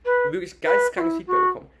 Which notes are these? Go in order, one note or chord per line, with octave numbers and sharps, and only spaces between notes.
B4
B4
F#4
E4
F#4